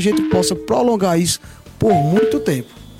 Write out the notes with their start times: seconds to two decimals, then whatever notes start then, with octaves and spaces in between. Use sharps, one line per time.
0.12 D#4
0.31 A4
1.90 F5
2.16 A4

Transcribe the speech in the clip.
gente possa prolongar isso por muito tempo.